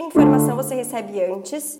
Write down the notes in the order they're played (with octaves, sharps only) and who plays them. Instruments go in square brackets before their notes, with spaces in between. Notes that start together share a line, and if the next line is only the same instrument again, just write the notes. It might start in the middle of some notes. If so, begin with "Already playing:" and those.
[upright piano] D3 A3 D4 F4